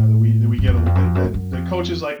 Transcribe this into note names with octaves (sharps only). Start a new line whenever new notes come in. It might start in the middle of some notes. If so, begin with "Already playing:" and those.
Already playing: A2
G2
F2
E2
F2
F#2
F2
F#2
G2
F#2
F2